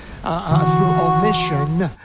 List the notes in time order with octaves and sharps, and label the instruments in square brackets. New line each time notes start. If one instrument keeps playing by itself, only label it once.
[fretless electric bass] D3 E3 [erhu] F#4